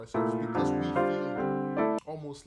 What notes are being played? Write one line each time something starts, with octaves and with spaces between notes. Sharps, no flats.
A#2 A3 E4 A#4
F2 D3 G3 D4
G3 D4 F4 C5 F5
D3 G3 C4
A3 E4 A4 D5